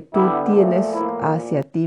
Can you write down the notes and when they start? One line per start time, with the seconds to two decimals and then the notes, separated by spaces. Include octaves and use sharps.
0.14 D3 G3 B3 E4
0.53 A#2 F3 A3
0.93 A2 F3 A#3 E4
1.32 A#2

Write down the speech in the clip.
tú tienes hacia ti